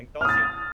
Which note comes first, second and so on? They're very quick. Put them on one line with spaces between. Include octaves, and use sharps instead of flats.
F6 D#6 A6